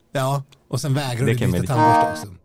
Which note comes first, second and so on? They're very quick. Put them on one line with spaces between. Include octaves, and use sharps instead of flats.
D#3 D#4 A#3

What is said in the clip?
Ja, och sen vägrar Det du byta tandborste också.